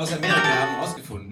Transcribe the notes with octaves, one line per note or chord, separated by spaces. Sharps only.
F#4
G4
A#4
A4
F#4